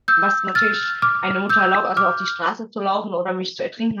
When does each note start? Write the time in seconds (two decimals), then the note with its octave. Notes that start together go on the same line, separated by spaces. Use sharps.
0.08 E6 G6
0.55 F6 A6
1.02 D6 F6
1.50 E6 G6
1.97 D6 F6